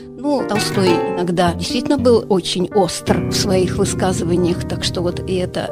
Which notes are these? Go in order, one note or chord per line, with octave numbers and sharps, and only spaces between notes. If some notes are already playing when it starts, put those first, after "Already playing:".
D4 F4 A#4
D#3 F#4 G4
A#2 C#3
B2 C4 C#4 A4
F2
D4
F#2
D#1 G#1 F#2 B2